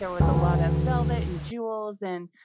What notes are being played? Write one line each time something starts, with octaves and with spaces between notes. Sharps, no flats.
D2 E3